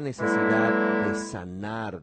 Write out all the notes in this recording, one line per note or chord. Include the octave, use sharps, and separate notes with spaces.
D3 E3 F#3 G#3 A#3 E4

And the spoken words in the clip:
necesidad de sanar,